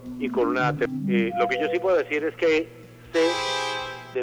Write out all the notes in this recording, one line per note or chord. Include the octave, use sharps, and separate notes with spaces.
B3
A3
D4
D3
C4
G3
F5
B4
E4 G4 G#4 C5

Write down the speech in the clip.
y con una... Eh, lo que yo sí puedo decir es que sé de